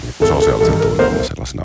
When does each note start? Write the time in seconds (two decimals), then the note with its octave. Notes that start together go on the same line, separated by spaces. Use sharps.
0.22 G#1 A4
0.42 A4
0.60 G2 D#3 A4
0.80 A#4
0.99 D2 A#4 C5